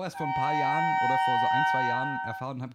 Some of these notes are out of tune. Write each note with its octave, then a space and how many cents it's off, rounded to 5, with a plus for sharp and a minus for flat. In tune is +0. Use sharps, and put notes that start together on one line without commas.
G5 -45 A#5 +0